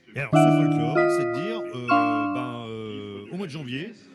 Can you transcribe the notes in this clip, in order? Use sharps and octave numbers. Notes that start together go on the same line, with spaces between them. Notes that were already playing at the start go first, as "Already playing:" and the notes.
D#3 D4 E4 E5 F#5 D7
F4 D#5 D#6 B6
D4 F5 C6 C#6 F6 E7